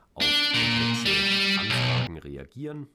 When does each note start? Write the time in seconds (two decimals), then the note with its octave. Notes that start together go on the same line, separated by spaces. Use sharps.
0.21 D4
0.54 A#2
1.06 G3
1.70 B1